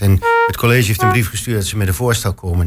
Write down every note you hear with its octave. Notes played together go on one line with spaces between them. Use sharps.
A#4
F#4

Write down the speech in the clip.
En het college heeft een brief gestuurd dat ze met een voorstel komen.